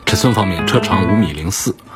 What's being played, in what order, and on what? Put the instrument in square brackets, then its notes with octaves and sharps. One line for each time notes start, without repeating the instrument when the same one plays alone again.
[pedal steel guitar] A3
B4
E4
[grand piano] G#2 [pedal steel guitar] G#4
[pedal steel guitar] A3
[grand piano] A2 [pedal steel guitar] B4
[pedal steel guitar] E4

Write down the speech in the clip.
尺寸方面，车长五米零四。